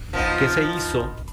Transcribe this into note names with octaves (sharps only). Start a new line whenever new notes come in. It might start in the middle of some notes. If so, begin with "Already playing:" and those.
F3 B3 D#4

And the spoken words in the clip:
¿Qué se hizo?